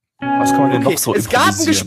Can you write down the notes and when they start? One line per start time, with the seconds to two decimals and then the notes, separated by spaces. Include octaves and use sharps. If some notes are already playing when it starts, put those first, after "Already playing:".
0.22 B2 C#4 G#5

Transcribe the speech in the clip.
Was kann man denn Okay, noch so es gab ein improvisieren?